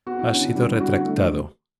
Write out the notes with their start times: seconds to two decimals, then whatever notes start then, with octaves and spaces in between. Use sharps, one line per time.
0.06 B3 F#4
0.19 E4
0.31 D3 C#4
0.44 D4
0.56 G3 E4
0.80 D3 F#4
1.05 A3 D4